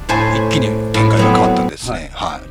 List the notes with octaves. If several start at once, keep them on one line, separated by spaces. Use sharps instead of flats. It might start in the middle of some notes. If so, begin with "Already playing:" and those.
A2 A3 C5 G#5
A2
F#3 B3 C4